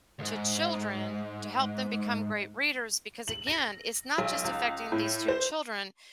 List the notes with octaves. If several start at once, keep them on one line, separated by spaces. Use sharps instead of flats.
D2 G#2
F#7
A#6
B1
C#2
A2
C5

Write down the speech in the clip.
to children to help them become great readers because again it's not just affecting these two children